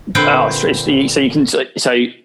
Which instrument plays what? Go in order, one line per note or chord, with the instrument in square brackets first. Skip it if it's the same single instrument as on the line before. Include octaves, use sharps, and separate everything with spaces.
[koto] A#2 D3 C4 B4 C5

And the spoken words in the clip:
Oh, so you can so